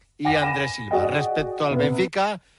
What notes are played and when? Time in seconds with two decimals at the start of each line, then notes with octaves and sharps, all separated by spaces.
0.25 F#5 G#5 D6 A#6
0.42 G#5 B5 A#6 D#7 E7
0.91 F#4 G#4 D5 D#5 F#5 G5
1.70 C3 B3